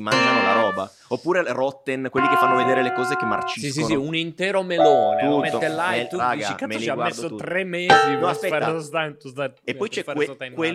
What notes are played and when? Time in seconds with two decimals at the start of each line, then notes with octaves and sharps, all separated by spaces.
0.12 A#3 C4 D5
2.18 F4 F#4
4.78 D5 E5 F#5
7.90 A4 A#4 G5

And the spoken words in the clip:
mangiano la roba. Oppure Rotten, quelli che fanno vedere le cose che Sì, marciscono. sì, sì, un intero melone. Lo Tutto. mette là Me- e tu raga, dici, cazzo, li ci ha guardo messo tutti. tre mesi No, per aspetta. fare lo sta- tu sta- E poi c'è que- sto timeline.